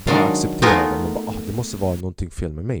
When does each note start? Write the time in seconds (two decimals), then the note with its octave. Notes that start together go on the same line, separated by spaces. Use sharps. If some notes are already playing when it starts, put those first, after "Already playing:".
0.07 D#3 F#3 G#3 D4 F5
0.62 A3 B3 D#4 F4 G#4 A#4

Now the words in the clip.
bara accepterar det. Man bara ah, det måste vara någonting fel med mig.